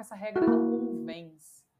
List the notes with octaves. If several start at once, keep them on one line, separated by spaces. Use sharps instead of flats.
F#4
E4
A#3